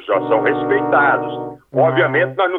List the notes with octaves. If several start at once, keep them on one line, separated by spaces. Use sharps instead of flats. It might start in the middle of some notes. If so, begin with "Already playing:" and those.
B2 D3 D4 D#4 F#4 A#4
C3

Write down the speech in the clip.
já são respeitados. Obviamente, nós não